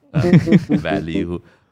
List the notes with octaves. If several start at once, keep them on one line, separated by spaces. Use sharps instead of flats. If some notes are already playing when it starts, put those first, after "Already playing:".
F3
E3
D3
G2
G2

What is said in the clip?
Uh, value.